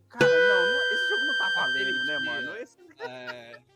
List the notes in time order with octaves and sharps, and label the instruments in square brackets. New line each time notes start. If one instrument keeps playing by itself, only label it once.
[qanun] B4 [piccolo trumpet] G6